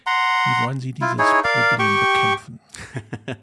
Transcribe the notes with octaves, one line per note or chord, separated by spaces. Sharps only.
F#5 A#5 C6
E4 F4
D#4 E4 G#4 C#5
A#4 D5 F5
G4 G5 C#6